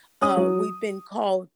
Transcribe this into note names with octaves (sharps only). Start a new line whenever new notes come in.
C#4 D#6
F#3